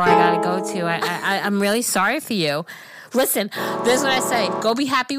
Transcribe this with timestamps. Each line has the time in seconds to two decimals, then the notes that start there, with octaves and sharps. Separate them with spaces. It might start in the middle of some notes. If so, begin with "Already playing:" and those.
0.06 G#3 E4 G#4 A4
3.55 B2 E3 F#3 G3 A3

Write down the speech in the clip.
I got to go to. I, I, I'm really sorry for you. Listen, this is what I say: go be happy